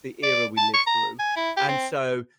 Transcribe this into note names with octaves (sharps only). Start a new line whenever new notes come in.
D5
A5
C#6
A#5
G#5
E4
G4
C4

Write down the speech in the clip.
the era we live through. And so,